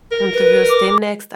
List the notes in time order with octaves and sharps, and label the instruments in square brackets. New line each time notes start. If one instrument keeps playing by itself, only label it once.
[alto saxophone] A#4
[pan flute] B4
D6